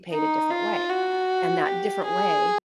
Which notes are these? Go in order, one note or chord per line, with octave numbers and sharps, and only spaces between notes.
D#4
F4
F#4
G4
G#4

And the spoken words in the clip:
paid a different way. And that different way